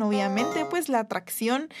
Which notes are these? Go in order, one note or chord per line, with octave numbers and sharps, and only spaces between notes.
C4
C#3 D#5
F5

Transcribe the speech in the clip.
obviamente, pues la atracción,